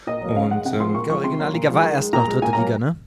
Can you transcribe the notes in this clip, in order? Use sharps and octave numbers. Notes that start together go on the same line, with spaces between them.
A#2 D#5
F#3 A#3
C#3 F5
G#3 F#5
C3 F#5
F3 G#3 C6
A#2 C#6
F3 G#3 C#6
C3 C6
F#3 A#3
A#2
F3 G#3
D#3
G#3
A#2 A#5
G#3
A#2 G#5
F#3 A#3 A#5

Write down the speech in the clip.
Und, ähm, genau, Regionalliga war erst noch dritte Liga, ne?